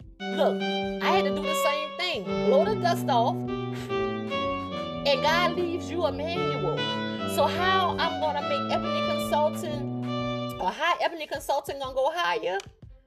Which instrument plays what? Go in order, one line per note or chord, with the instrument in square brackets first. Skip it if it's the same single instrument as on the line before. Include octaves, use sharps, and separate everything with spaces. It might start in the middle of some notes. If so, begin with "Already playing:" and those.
[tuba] G3 [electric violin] F#5
[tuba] G3 [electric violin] G5
[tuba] G3 [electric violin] D5
[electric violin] C#5
[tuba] G3 [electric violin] A4
[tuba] B2
[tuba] B2 [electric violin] G4
[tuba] A2 [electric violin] G4
[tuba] F#2 [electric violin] C#5
[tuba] E2 [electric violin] D5
[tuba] E2 [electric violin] D5
[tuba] F#2
[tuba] D3 [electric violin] A4
[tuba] A2 [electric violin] B4
[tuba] G2 [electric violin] E5
[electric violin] G5
[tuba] F#2 [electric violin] F#5
[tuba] A2 [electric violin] E5
[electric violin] D5
[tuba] B2
[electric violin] D5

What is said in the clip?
Look, I had to do the same thing. Blow the dust off. And God leaves you a manual. So how I'm to make Ebony Consulting a high Ebony Consulting to go higher?